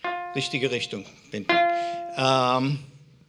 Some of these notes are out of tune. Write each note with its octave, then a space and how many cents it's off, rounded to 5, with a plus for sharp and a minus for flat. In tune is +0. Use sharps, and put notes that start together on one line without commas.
F4 +15
F4 -25